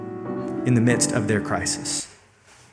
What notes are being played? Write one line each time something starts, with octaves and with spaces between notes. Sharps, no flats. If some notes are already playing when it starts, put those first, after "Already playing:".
Already playing: B1 A2 G3 F#4
C2 B2 G3 F#4
F#4
E4
E4
E2 D3 G3